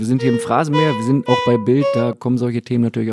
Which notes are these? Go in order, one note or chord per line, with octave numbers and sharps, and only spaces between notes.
A#4
B4
B4
C#5